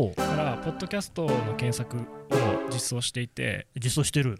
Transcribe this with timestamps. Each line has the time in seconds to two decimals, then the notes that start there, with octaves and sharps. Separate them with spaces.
0.17 D#2 G3 C4 G5 E6 F#6
1.28 D3 A3 A4
2.31 C#4 E4 G4 G#4 C5 C#5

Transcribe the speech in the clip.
から、ポッドキャストの検索を実装していて、うん、実装してる。